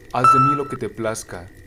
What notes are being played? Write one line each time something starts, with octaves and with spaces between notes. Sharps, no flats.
E6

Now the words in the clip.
Haz de mí lo que te plazca,